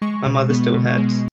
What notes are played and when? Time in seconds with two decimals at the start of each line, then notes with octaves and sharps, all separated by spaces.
0.02 G#3 C#6
0.26 B2
0.50 B3
0.74 B2
0.97 G#3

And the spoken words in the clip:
my mother still had